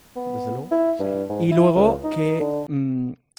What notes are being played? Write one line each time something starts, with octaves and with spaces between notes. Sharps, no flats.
B3
E4
G2
G#2
E4
C#2
D#4
D3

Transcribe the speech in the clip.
desde luego. Sí. Y luego que mm,